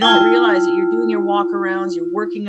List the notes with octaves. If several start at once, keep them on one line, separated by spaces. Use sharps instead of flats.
E4 F4 G5 A5 G#6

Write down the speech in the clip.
don't realize that you're doing your walk arounds, you're working